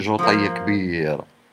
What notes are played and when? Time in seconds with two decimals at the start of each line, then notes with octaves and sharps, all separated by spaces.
0.19 F3 A#3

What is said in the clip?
جوطية كبيرة